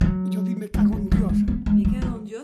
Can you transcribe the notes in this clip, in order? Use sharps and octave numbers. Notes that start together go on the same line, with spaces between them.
F#3
G#3
F#3
F#3
G#3
B3
G#3
F#3
F#3